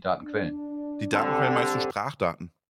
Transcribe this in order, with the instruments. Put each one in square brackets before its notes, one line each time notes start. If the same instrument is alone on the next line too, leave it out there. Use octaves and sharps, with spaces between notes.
[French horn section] D4
[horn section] D3 [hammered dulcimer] G3 C4 [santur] A3 G#5 E6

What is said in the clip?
Datenquellen. Die Datenquellen meinst du Sprachdaten?